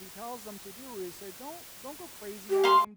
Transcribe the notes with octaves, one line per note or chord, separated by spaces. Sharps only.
G4
F5 C6